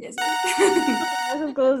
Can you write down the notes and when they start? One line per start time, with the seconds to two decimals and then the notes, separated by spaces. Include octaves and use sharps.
0.18 F#5 A#5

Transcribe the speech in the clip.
ya sabes. Esas cosas